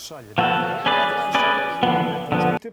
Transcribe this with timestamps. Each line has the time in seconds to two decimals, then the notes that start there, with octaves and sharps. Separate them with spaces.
0.38 F3 B3 F#4 A4
0.86 C#4 G#4 B4 D5
1.34 C#4 G#4 B4 D5
1.83 D3 F3 B3
2.32 D3 F3 B3